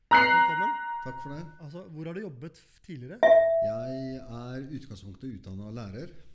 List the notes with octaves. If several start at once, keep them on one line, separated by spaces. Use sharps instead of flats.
A#5 F#6 C7
E5